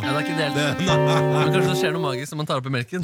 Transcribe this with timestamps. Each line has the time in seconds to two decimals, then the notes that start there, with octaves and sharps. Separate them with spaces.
0.03 C4 D4
0.88 D3 F#4 D5 A#5